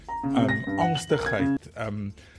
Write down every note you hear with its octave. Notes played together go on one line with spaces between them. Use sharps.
A#5
C#3
C3
A#6
G2
F#5
F#7
A#4
G#6
C#3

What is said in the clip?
um angstigheid, um